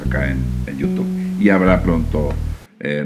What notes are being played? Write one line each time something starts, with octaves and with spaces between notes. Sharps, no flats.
B1
F#3
D#1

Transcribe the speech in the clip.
acá en, en YouTube. Y habrá pronto eh,